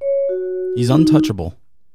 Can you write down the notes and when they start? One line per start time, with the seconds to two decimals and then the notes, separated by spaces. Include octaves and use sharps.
0.01 C#5
0.29 F#4
0.90 D#4